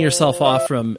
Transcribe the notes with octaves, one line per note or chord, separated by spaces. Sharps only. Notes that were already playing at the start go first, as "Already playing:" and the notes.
Already playing: F3
D#5
E5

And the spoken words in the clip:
yourself off from